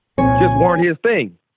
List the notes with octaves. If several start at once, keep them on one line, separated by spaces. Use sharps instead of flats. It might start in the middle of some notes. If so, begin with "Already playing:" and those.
C2 A#2 F3 C4 C#5 G#5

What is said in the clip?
just weren't his thing.